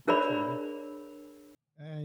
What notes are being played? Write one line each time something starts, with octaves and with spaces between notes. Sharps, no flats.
D4 G#4 A#4 C#5 D5 B5